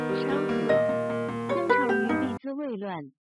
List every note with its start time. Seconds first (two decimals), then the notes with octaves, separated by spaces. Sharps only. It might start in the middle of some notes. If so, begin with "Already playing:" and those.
Already playing: D#3 B3
0.09 G3
0.30 G3
0.49 A#3
0.69 A#2 D#5
0.89 A#2
1.10 A#2
1.29 A#2
1.48 G3 C#5
1.69 G3 B4
1.89 B3 G4
2.09 G2 D#4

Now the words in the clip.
商和功成于利滋未乱，